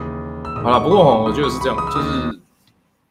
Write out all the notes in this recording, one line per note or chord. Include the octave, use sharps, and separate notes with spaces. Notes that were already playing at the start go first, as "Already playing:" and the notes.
Already playing: D#2 C#3 E3 D#6
E6
A#1 G#2 D#3 D#6
C#6
B5
C#6
C#2 C#3 E3 D#6
C#6
B5
D#6
E6
D#2 D#3 D#6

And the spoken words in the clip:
好了，不过哈，我觉得是这样，就是